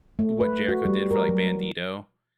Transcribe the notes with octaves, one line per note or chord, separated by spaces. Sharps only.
A3
B4
F#4
G3
A#4
F#3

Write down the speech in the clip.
what Jericho did for like Bandido.